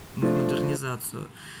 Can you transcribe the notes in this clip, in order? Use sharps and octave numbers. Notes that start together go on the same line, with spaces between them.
F3 A3 D4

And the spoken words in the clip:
и модернизацию,